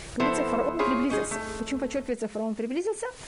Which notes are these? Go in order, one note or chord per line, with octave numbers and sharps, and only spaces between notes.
F3 B3 E4 A4 C5
E4 F4 G#4 C5 C#5
C#4 D#4 G#4
A3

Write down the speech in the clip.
Говорится, фараон приблизился. Почему подчеркивается, фараон приблизился?